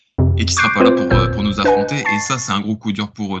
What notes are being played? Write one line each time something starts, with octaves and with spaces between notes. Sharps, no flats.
F2 C3
C#6 D6 F#6 G6 C7 D7
C4 F4 B4 C5
G1 E2 A#2 C5 E6
D4 B4 D#5 F#5 G#5
A5 C#6 A6 C7